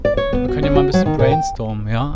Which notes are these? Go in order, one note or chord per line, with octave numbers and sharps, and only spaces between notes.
D5
C#5
B3
F#4
C#4
F#4
F#3
D#3
A#2
G5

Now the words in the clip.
wir können ja mal ein bisschen brainstormen, ja.